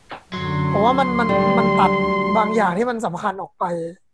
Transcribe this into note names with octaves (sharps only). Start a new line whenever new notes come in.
F#2 D3 F#3 C6
D2
G3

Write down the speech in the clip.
ผมว่ามันมันมันตัดบางอย่างที่มันสำคัญออกไป